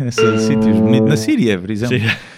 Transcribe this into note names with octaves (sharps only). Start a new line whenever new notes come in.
A2 A4